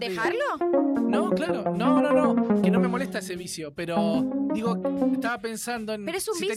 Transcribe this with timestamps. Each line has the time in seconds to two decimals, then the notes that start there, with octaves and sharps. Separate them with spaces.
0.25 F4
0.61 F4
0.73 C#4
0.77 D#4
0.96 A#3
1.13 G#3
1.31 F#3
1.49 F3
1.66 F3
1.85 C4
1.97 C4
2.11 C4
2.24 A#3
2.37 A#3
2.50 G#3
2.63 F#3
2.77 F#3
3.96 G#3
4.14 C4
4.31 C#4
4.50 D#4
4.66 F#3
4.85 C#4
5.02 C4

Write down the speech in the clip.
¿Dejarlo? No, claro. No, no, no. Que no me molesta ese vicio, pero digo, estaba pensando en Pero es un si vicio.